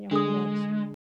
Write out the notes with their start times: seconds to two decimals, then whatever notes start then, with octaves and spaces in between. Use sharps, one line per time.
0.11 D3 G#3 D4 G#4 D#6